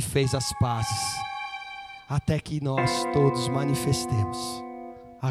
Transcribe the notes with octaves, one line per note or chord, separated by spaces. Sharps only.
G#5 C#6
G5
B3 F4 C5